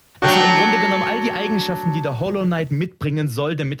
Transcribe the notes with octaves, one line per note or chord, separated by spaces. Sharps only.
F#3 A3 D4 F#4 G5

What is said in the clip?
Das sind im Grunde genommen all die Eigenschaften, die der Hollow Knight mitbringen soll, damit